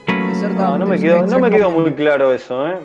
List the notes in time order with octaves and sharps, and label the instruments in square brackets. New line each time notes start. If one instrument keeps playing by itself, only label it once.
[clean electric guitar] F#3 A3 A#3 C#4 B4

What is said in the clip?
Deserta Ah, no, me antes, quedó, no me quedó muy claro eso, ¿eh?